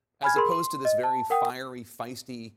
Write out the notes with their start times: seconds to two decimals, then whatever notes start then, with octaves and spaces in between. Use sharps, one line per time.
0.23 G#5 B5 F6 G#6
0.36 G#4 A#4 B5 C6
0.52 C6
0.85 D#5
1.04 A5
1.30 A#4 F#5 G5 D#6